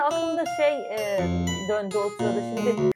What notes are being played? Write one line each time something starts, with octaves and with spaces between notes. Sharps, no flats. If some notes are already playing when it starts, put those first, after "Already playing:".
E4
F5
C#5
F2
B5
G#4
A#2
G#3
D2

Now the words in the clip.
aklımda şey e, döndü o sırada. Şimdi